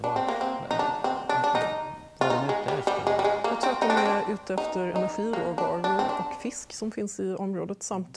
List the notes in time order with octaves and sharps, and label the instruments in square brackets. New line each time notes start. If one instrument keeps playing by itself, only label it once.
[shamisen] D4
C4
A#3
C4
D#4
D4
C4
D4
D4
D#4
F4
D#4
G#3
G3
G3
G#3
G3
G#3
A#3
C4
D#4
D4
C4
D4
D#4
D#4
A#3
D4
D4
C4
D4